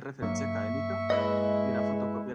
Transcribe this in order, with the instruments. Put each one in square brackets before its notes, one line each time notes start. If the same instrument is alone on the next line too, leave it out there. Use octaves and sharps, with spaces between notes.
[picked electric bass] G2 F#3 A#3 [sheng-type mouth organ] E5 C#6
[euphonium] G#3 [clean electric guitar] E4 B4 D#5